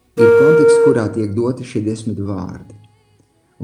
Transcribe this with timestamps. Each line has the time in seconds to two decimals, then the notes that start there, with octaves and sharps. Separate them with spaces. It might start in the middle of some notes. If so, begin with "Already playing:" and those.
0.18 A#4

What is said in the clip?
ir konteksts, kurā tiek doti šie desmit vārdi.